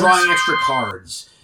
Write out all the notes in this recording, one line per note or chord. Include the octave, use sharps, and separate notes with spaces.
G6
D#6
G6
C6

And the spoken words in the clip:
drawing extra cards.